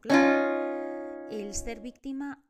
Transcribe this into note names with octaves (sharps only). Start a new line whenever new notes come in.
C#4 D#4 F4